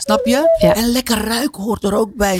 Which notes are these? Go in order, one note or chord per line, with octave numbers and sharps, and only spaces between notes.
C#5
B4
C#5
E5
D#5